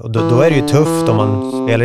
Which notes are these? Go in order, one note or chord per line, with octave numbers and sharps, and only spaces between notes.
E3
D3
E3
C3
C3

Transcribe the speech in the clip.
Och då, då är det ju tufft om man spelar